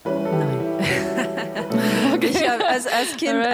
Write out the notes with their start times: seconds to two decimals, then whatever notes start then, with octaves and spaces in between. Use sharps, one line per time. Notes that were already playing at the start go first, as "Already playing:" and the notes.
0.05 E3 G3 C#4 B4
0.25 A4
0.32 G4
0.60 E4
0.88 E3 G3 C#4 F#4
1.59 B4
1.70 B2 A3 C#4 A4
1.97 B4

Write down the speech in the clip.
Nein. Ich hab, als, als Kind, Alright.